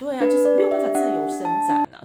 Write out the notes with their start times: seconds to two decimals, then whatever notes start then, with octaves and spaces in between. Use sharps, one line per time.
0.20 D4 B4
0.45 D5
0.58 G4
0.71 E5
0.95 D4 F#5
1.32 D4
1.45 A5
1.70 D4 A5